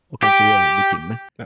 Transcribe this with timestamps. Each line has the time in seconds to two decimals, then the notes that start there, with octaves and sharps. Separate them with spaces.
0.23 G4